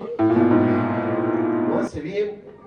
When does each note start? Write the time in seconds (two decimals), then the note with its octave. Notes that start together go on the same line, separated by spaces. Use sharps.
0.19 A2
0.30 A#2
0.36 B2
0.40 A#2
0.51 G#2